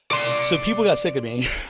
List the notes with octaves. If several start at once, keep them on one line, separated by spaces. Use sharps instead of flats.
D5 C6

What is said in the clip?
so people got sick of me.